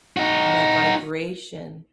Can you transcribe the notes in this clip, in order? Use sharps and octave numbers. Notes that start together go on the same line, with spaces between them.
D#4 F#4